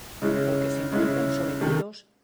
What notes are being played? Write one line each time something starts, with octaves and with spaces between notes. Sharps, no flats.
C#3 G#3 C#4 E4
C#3 G#3 C#4 E4
C3 D#3 A3